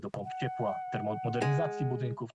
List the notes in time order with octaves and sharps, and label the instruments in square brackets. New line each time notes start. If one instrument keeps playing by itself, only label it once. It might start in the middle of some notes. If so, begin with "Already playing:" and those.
[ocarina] F#5
[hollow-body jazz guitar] G#3